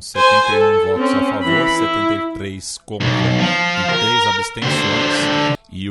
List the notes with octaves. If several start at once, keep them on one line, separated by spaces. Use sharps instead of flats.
C5 G#5
A4
C4 C#4
E3 B5
E4
B1
F3
A#4
D3 C5